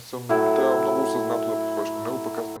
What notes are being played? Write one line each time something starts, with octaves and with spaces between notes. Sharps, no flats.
A2 F#3 E4